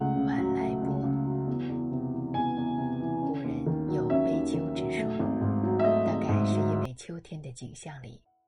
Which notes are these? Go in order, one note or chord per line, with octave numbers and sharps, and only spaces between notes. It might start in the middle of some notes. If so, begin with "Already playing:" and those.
Already playing: C#2 A3 F#5
C#3
F#3
A3
C#2
C#3
F#3
E2
E2
C3
E3
E2 G#5
E2
C3
E3
C#4
D#2
D#3
F#3
C#4 E5
D#2
D#3
F#3
A3
G#1
G#2
F#3
E5
A3 D#5
G#1
G#2
F#3